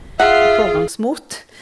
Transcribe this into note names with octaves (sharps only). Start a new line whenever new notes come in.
F4 G#4 E5 F#5